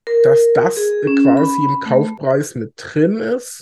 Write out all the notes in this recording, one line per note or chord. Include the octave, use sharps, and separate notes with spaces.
A#4
G#4
C#4
B5
A3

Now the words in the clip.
dass das quasi im Kaufpreis mit drin ist.